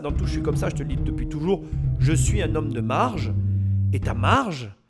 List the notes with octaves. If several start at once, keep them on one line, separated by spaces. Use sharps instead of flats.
D#3
D3
D#3
D#3
D3
D3
D#3
C#3
C3
C3
B2
A#2
A2
G2
G2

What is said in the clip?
Dans tout, je suis comme ça. Je te le dis depuis toujours. Je suis un homme de marge. Et ta marge,